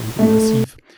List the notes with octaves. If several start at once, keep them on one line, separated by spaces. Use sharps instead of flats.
A3